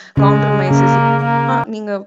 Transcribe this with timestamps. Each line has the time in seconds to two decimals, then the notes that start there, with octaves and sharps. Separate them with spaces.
0.17 C#3 G#3
0.70 C#3 A#3
1.24 A#3